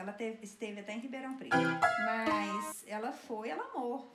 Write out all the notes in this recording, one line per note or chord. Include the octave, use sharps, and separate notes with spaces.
C3 E3 B4 G5 F6 G#6
E5 F5 G#6
D#4 C6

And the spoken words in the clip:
Ela teve, esteve até em Ribeirão Preto. Mas ela foi, ela amou.